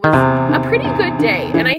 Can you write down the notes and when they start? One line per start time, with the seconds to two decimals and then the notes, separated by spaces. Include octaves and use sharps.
0.04 D#3
0.13 E2 C3
0.49 D#3
0.85 E2
1.19 D#3
1.54 E3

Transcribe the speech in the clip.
was a pretty good day. And I